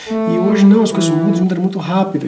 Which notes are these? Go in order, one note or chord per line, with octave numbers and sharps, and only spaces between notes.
A3
G3
E3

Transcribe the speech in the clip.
E hoje não, as coisas mudam, mudam muito rápido.